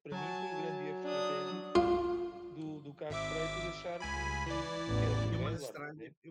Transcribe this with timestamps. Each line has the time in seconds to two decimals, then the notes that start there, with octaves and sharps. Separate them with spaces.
0.12 F#3 G#5 A5
1.03 D4 D#6
1.75 F4
3.10 G#1 E5 D6
4.00 C#2 G#5 B5
4.46 E3 D5
4.87 A1 E2
5.21 F3